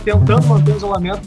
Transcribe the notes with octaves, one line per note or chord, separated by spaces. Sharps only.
F#2
C3
A2
D#3
D3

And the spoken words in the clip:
tentando manter o isolamento